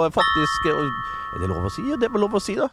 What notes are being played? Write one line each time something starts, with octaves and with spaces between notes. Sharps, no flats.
C#6 D#6 E6 A6 A#6 G7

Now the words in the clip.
faktisk eh, Er det lov å si? Ja, det er vel lov å si, da.